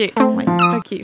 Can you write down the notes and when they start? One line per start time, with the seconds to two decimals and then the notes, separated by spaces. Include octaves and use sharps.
0.17 A3 C4
0.47 F3
0.59 D#6 E6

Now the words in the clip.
OK. Ouais. OK.